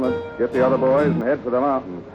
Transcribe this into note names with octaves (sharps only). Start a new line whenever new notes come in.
A#4 G5
D#2 G3 A3 D#4 D5 F5
E3 G#3 A3 D#4 F#4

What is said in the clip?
Let's get the other boys and head for the mountains.